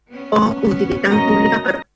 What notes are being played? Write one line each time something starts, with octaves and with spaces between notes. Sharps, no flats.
B3 C#4
F#2 D#5 A#5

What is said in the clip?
o utilitat pública per